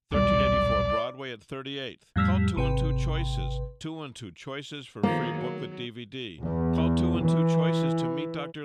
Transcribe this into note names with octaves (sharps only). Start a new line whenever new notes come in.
D#1 B1 G3 D5
F2 A2 G3 E6 F6 B6
G#1 C3 B4 G5
D#3 F3 A#3 G#4
F#3
E2
E3